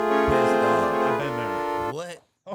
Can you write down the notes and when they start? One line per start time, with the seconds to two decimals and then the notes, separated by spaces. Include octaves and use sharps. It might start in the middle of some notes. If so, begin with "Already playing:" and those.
Already playing: A3 F4 G#4
0.10 C#4 C#5
0.31 C4 C5
0.82 D5
0.92 C#5
1.00 C5
1.09 B4
1.18 D4 F4 A4 A#4